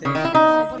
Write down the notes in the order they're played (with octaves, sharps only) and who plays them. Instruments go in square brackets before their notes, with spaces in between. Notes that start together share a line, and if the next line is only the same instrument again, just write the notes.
[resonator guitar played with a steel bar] C#3
D#3
E4
D#4